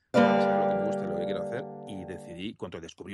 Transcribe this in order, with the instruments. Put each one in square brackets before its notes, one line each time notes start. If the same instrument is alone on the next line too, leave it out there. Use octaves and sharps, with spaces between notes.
[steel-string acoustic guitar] D3 G3 A#3 B4 D5 F5